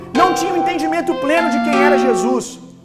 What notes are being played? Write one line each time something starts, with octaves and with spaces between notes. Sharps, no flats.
E3 A#4 C5 F#5 G5
C5
A#3 F5 A5
F#4 G4 E5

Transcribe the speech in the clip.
não tinha um entendimento pleno de quem era Jesus.